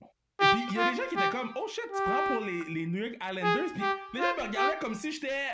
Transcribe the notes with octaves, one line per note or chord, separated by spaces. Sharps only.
G4
F4
G4
G4
G#4
G4
F4
G4